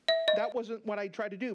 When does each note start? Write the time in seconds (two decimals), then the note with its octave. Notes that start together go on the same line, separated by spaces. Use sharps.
0.08 E5
0.28 D#5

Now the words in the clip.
That wasn't what I tried to do.